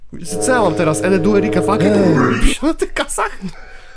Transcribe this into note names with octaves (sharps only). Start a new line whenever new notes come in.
G#2 D3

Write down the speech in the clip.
Co ja mam teraz? Enedu Erika Fucking na tych kasach?